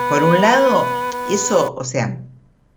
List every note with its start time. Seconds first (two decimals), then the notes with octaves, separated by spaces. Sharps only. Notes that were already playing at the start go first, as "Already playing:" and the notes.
Already playing: B3
1.13 B3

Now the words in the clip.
Por un lado, eso, o sea,